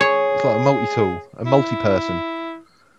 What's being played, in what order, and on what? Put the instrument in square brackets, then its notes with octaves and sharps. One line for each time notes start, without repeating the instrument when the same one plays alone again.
[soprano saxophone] G#4 [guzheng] C#5
[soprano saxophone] E4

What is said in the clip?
It's like a multi-tool, a multi-person.